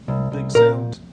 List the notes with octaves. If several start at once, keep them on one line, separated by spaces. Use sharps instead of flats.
C2
C2
A#2 A#4